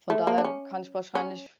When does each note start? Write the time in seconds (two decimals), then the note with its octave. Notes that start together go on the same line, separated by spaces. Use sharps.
0.10 A3
0.27 A#3
0.38 D4
0.44 C#4
1.15 C#4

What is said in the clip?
von daher kann ich wahrscheinlich